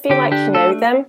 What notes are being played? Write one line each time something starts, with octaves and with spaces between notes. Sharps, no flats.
D3 G4
D4 G4
A3 A4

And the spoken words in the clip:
feel like you know them,